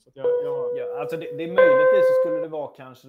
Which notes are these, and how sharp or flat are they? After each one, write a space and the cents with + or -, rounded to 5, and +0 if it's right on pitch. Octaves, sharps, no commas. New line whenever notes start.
B4 -20
C5 -20